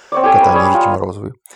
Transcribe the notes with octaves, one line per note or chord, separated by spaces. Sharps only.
C4 C#5 D5
G4 A4 G#5
A#4 B4
G3 G#4 C#5
F4